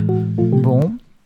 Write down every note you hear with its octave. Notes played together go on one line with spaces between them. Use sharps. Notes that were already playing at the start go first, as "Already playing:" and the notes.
Already playing: A2 E3 G#3
F#4
A#2 F3 A3 F4
G4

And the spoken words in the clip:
Bon.